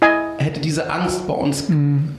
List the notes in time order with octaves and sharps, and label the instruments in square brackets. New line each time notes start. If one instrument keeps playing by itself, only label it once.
[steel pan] E4 D#5 G#5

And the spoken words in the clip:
hätte diese Angst bei uns mhm.